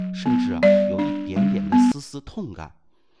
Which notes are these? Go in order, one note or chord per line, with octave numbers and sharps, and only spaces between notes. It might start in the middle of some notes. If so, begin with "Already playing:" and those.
Already playing: F#3
B3
G3 D5
D4
G3
B3